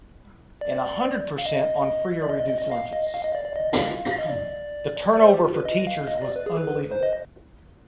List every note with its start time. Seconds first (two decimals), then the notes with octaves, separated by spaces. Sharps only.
0.61 D5
1.38 F5
1.46 D#5
2.22 D5
2.29 D#5
2.40 D#5
2.51 D#5
2.62 D#5
2.71 F5
2.93 D#5
3.14 F5
3.24 D#5
3.35 D5
3.45 D5
3.56 D#5
3.76 F5
4.08 F5
4.18 D#5
4.29 D5
5.14 D5
5.23 C5
5.34 G4
5.45 F4
5.55 B4
5.65 D#5
5.87 F5
6.08 D#5
6.22 D5
6.36 B4
6.46 G#4
6.57 B4
6.92 C5
7.03 D#5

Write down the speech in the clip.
and 100% on free or reduced lunches. the turnover for teachers was unbelievable.